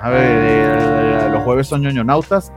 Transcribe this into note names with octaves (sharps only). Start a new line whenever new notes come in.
D3 F4 C#5 F5 F#5 A#5